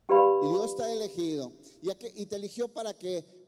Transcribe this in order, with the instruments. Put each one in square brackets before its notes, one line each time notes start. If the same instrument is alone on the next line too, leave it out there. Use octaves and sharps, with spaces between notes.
[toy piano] C#4 G4 B4 D5 F5 B5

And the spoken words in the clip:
Y Dios te ha elegido. ¿Y, te eligió para qué?